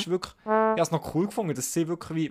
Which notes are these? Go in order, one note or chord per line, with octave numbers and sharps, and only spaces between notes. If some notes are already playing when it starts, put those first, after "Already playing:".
A3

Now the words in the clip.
ist wirklich... Ich habe es noch cool gefunden, dass sie wirklich wie...